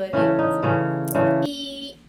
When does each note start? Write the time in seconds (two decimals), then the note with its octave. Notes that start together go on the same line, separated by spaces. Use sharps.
0.13 C#3 E3 A3 C#4
0.39 D#4
0.63 C#3 E3 A3 C#4
1.15 C#3 E3 A3